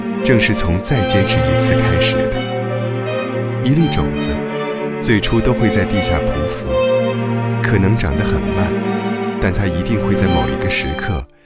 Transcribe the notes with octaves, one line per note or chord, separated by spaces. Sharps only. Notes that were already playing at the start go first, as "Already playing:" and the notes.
Already playing: A2 G3 A#3
C5
D5
A#2 A3 C4 G5
A#2 G3 C4 F#5
D5
D#5
D3 F#3 A3 G5
D#5
D5
A#2 A3 C4 D#5
F#5
F#5
D5
A#2 G3 A#3 C5
A2 G3 A#3 D#5
D#5
F#5
A#2 G3 C4
G5
G5